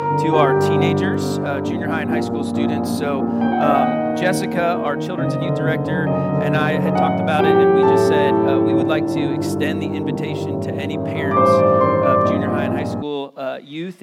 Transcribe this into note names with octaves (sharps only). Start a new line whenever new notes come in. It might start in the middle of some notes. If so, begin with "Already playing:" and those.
Already playing: G1 A#4 A#5
D3
G1 G4 G5
G2
G1 F#5
D3
G1
G2
A#1
A#1
A#2
A#2
A#1
A#1
A#2
A#2
D#2 G5
F#5
D#2 D#5
F#5
D#3
D#3
D#2
D#2
D#3
D#3
F#1 D#5
D3
F#1
F#2
F#1 D#5
D3
F#1
F#2
D#5
A1 F#5
A1
A2 G4 G5
A2
A1 A4 A5
A1
A2
A2
G1
D#3
G1
G2
G1
D#3
G1
G2
A1
D#3
A1
G2
D6
A1 C5 C6
D#3 D5 D6
A1 C5 C6
G2 D5 D6
A#1 D#5
A#1
A#2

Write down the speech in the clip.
to our teenagers, uh, junior high and high school students. So, um, Jessica, our children's and youth director, and I had talked about it, and we just said uh, we would like to extend the invitation to any parents of junior high and high school uh, youth.